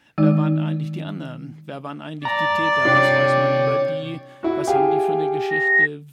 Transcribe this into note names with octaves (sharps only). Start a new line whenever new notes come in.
D#3 G#3 D#4
D5 A#5
C3 D4 F4 C#5 G5 D6
E4 F#4
G4 G#4 F5
A#6